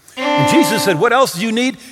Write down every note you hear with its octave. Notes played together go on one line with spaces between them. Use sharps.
C4 D4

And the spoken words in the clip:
And Jesus said, What else do you need?